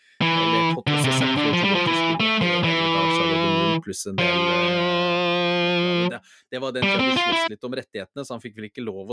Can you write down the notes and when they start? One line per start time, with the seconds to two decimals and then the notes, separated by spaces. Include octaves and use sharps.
0.22 E3
0.87 D3
1.04 C3
1.21 C3
1.37 D3
1.53 F3
1.64 G3
1.75 F3
1.87 E3
2.20 A3
2.41 F3
2.64 E3
4.19 F3
6.83 G3
7.00 C4
7.17 F4
7.32 E4